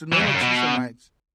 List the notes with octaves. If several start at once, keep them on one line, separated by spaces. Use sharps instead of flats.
E3
F2
C#3
F#2
B2